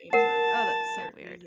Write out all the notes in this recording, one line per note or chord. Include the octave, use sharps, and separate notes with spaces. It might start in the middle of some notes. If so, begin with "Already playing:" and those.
A#4 F#5 A5